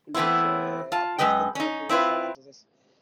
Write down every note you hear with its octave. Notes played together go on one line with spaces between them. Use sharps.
E3 A3 B3 C4 E4
F4 A5
F#2 G#3 B4 D#5 G5
C#4 D#4
C4 E4 F4 B4